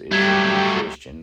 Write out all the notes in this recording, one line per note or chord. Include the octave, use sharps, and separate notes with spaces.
F#3 G3 A3 G4 G#6